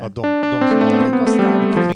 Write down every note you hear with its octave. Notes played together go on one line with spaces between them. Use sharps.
D4
D4
C4
A3
A3
B3
C4
B3
A3
G3
F3